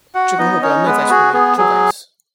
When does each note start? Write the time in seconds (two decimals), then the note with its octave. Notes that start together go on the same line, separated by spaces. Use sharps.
0.15 F#4 F#5
0.38 B3 D#4 D#5
0.62 C#4 D#4 C#5
0.86 G#3 B3 B4
1.10 F#4 G#4
1.33 B3 G#4
1.58 F#3 G#4